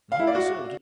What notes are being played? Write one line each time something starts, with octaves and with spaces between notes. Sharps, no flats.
F5
E4
D5
F#4